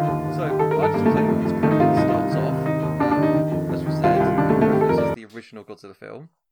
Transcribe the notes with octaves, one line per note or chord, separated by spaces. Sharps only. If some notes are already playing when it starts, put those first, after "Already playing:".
Already playing: D3 D#3 F4
D#2
D#2
D#3
G4
D#3 A4
A#4
G2
A4
G2 A#3
A3
D#3
A3
F2
F2
D#3 A3
D#4
C3 F4
C2 D#4
F4
C2
D#3
C3
D#3 D#4
D#2
D#2 D4
D4
D#3
D#4
D#3
F2
F2
D#3
C2 F4
G4
C2
F4
D#3 D4
A3
C3
A3
D#3 G4
A4
F2 A#4
D5